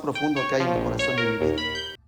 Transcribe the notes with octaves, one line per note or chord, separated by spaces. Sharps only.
G5
C#5
F3
A#1
C#5
A#4
D#2
B5
G6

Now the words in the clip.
profundo que hay en mi corazón y en mi vida.